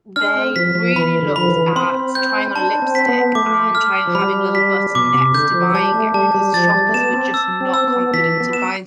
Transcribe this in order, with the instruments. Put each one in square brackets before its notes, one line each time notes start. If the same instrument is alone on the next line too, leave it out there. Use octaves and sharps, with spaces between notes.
[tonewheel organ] D4 [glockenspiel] F6
[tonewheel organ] C4
[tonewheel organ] F3 [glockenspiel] B6
[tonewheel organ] F3
[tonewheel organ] E3 [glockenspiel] B5
[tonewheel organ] D3
[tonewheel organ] F3 [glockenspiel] B5
[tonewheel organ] E3
[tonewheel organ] C4 [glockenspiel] C6
[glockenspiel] G6
[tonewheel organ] D4 [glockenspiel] A5
[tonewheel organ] C4
[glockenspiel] B6
[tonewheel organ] B3
[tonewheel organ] A3 [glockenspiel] D6
[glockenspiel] F6
[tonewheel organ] F3
[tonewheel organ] G3 [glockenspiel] B5
[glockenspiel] B6
[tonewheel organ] B2 [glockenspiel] D6
[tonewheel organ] C3
[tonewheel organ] D3 [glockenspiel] G6
[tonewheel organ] F3
[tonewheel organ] G3 [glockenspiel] A5
[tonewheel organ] A3
[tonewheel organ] G3 [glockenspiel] A5
[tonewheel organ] G3
[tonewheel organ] F3 [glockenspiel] A6
[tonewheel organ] G3
A3
[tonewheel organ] B3 [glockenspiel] E7
[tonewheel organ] C4
[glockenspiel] E6
[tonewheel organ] C4
[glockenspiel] E6
[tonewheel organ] B3
[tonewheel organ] E3 [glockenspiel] B6
[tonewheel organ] B3
[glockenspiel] E7